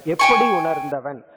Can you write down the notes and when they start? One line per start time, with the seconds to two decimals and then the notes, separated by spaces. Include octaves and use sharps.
0.19 G5 G#5 C#6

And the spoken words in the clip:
எப்படி உணர்ந்தவன்?